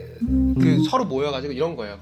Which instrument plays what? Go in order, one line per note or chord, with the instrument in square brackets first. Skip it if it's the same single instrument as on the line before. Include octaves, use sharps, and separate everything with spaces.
[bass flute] A#3
[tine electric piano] C2 [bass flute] C4
[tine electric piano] C3 F3 [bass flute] C4
[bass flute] D#4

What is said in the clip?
그 서로 모여가지고 이런 거예요.